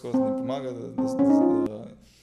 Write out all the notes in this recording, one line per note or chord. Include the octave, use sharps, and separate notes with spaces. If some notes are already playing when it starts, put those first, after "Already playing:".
C4
C4
C#4
D#4
F4